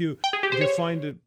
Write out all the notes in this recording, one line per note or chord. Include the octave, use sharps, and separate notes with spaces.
G5
G#4
G4
C5
C#5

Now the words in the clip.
you if you find it,